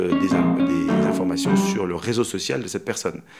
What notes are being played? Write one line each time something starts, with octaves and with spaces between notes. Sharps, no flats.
C#4
A#2 F3 G#3 C4
C#4
F#2 D#3 F#3 A3
F2 D3 G3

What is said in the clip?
des, des, informations sur le réseau social de cette personne,